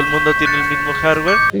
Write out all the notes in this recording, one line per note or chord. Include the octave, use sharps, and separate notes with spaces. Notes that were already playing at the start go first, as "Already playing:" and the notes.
Already playing: C#6 G6 B6 E7 G7
F#6 A6 C#7
D6 G6 C#7